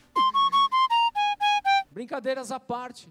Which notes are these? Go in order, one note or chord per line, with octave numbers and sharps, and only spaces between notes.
C6
C#6
C#6
C6
A#5
G#5
G#5
G5